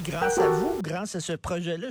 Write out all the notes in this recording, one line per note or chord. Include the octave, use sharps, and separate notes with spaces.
A#4 F#5 G5
F#4 G4 A4 A#4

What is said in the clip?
grâce à vous, grâce à ce projet-là.